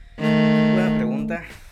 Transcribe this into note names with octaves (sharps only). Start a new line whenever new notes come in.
D#3 A3